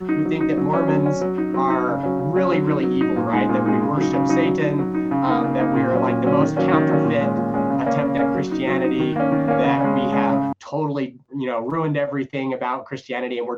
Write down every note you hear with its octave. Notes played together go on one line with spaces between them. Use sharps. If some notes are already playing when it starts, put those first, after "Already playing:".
Already playing: F#3
D#4
F#3
D#4
F#3
C#4
F#3
C#4
F#3
D#4
F#3
D#4
C#3
F#3 C#4
C#3
F#3 C#4
F#3
D#4
F#3
D#4
A#2
G#3 D#4
A#2
G#3 D#4
C#3
F#3 D#4
C#3
F#3 D#4
F#3
D#4
F#3
D#4
C#3
A#3 D#4
C#3
A#3 D#4
A#2
F#3 C#4
A#2
F#3 C#4
D#3
F#3 A#3 C#4
D#3
F#3 A#3 C#4
A#2
G#3 C#4
A#2
G#3 C#4
C#3
A#3 C#4
C#3
A#3 C#4
F#3
D#4
F#3
D#4
D#3
A#3 C#4
D#3
A#3 C#4
C#3
G#3 C#4
C#3
G#3 C#4
C#3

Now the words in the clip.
who think that Mormons are really, really evil, right? That we worship Satan, um, that we are like the most counterfeit attempt at Christianity, that we have totally, you know, ruined everything about Christianity and we're